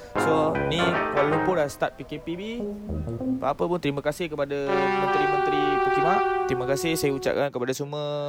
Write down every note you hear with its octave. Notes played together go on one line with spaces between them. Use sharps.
G#2 B2 C4 F4 F5
C#2 B4 G5
A1 F#2 A3 F4 D5 F5
A3 D#4 G4 A4 D5 D#5
G4 A4 B4 C#5 F5
G#2 D#3 D#4 C5
G#3
D#2
A#2
C4
G3 F#4
G4